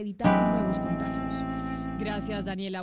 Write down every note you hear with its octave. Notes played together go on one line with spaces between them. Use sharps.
A1 F#3 G#3 C4 D4 G4 B4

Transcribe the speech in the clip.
evitar nuevos contagios. Gracias, Daniela.